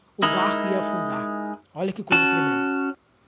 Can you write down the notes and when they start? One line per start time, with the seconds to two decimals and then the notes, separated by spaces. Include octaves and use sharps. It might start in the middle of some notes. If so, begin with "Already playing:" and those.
0.22 G#3 D#4 E4 A#4
2.12 C#4 F#4 A5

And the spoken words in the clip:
o barco ia afundar. Olha que coisa tremenda.